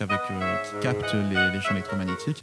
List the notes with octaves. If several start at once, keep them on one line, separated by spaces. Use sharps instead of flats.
B3 B4 D#5
G#2 C#5 E5
G#2
E3 D#5 F#5
B3 D#5 F#5
G#2 C#5 E5
A#4 C#5
G#2
F#4 A#4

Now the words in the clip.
avec, euh, qui captent les, les champs électromagnétiques